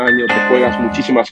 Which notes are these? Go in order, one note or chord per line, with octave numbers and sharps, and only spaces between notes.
A6
G#3 D4 F#4 G#4 C5 A5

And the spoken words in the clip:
año, te juegas muchísimas